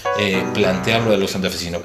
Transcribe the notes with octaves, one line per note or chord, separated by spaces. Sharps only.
B4 C#5 F#5
B2 G3 D#4 D#7
C2